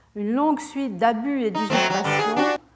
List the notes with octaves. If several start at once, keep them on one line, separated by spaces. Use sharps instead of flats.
D#4
F#3 A3 C4
F#3
G2 D3
G#4
D4 F#4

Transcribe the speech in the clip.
une longue suite d'abus et d'usurpations